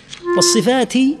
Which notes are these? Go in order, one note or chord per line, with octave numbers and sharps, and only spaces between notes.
F4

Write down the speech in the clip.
والصفات